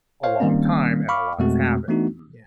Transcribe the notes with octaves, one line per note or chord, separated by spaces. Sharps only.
C5 C#5 F5
D#3 G3 A#3 C4 C#4
F5 B5 C#6 D6 F6
F2 B2 G#3 A3 C4 F#4
E3 A3 B3 D4 D#4 F#4